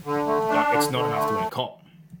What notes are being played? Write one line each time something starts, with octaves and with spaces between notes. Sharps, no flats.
D3
A3
D4
D3
D3
A3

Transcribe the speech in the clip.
like it's not enough to win a comp